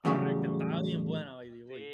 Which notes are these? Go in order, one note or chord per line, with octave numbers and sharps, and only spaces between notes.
E2 A2 C#3 F#3 G3